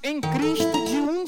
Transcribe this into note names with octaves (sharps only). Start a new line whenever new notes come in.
D#3
A4
E4
A#5
E4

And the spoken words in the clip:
em Cristo de um